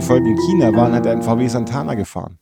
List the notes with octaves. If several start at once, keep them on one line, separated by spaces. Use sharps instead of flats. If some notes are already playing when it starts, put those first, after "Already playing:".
Already playing: F2 C3 E3
E4
E4
F4
E4
E4
A#2 F3 A#3 D4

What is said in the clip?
Folgen in China waren, hat er einen VW Santana gefahren.